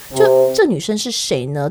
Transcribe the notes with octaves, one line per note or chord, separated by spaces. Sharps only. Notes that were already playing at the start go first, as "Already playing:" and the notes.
C3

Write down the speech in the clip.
就。这女生是谁呢？